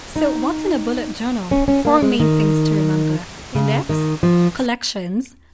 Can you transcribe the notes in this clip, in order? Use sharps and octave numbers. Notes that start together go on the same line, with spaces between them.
D#4
C#4
C#4
A#3
G#3
D#3
C#3
D#3
F3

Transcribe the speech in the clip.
So, what's in a bullet journal? Four main things to remember index, collections,